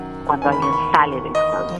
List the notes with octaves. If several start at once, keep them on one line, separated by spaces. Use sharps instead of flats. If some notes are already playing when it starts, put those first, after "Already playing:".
Already playing: F#2 D#3 F#3 F#5
E1 E2 D#3 G#5
B5
C#6
B5
D#5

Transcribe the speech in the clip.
cuando alguien sale de lo establecido.